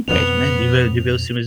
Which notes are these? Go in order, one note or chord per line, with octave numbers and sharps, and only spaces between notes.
F2 B2 B3 C4 F7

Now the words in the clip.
impede, né, de ver, de ver os filmes,